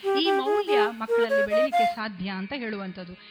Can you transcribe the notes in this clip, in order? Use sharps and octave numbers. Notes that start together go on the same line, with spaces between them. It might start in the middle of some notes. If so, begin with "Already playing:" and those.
G4
G4
G#4
G#4
A#4
C#5
D#5
F5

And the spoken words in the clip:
ಈ ಮೌಲ್ಯ ಮಕ್ಕಳಲ್ಲಿ ಬೆಳಿಲಿಕ್ಕೆ ಸಾಧ್ಯ ಅಂತ ಹೇಳುವಂಥದ್ದು.